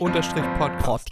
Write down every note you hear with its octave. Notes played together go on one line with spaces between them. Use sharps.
G1 F2 F3 C4
G1 F2 F3 C4